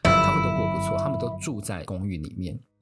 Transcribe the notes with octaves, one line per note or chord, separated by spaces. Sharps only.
G1 F#2 F3 E4